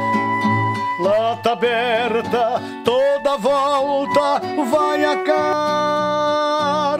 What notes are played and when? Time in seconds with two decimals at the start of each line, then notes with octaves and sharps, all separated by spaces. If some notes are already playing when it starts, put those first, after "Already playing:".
Already playing: B5
1.06 A5
2.54 A5
4.03 B5
4.22 E5
4.40 F#4
4.59 E4
4.77 F#4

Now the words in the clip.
lata aberta, toda volta vai a carga